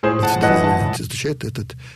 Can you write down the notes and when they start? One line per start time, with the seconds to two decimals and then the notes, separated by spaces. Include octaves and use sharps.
0.03 A2 G#4 C5
0.23 F#5 A5
0.43 E3 D#5 F#5
0.64 F#5 A5